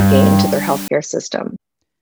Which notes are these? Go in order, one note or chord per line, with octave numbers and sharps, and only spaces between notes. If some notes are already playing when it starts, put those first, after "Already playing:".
Already playing: G2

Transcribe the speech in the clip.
gain to their healthcare system.